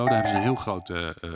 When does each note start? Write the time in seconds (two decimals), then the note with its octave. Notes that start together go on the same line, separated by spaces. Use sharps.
0.07 D4 E5 G5
0.25 D5 F#5
0.36 A5